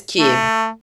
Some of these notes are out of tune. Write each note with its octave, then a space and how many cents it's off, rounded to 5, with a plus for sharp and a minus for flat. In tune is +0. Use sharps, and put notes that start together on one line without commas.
A3 +20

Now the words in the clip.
que